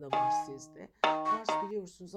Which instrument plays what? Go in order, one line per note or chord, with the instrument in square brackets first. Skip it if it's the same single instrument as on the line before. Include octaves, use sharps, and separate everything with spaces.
[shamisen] D#3 [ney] G#5
[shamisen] D#3 [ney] A#5
[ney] C#6
[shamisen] D#3 [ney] A#5